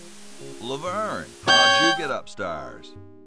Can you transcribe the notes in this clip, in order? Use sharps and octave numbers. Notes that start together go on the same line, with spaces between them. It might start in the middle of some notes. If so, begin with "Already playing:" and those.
C#5 G5 G6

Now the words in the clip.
Laverne, how'd you get upstairs?